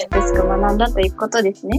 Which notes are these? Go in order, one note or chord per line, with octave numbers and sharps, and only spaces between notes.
E1 F4 B4 C#5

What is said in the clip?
すくすく学んだということですね。